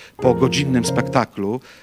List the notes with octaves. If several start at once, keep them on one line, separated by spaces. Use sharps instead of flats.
G#4
F2 A#4
F3
F2
A#4
C#3 C5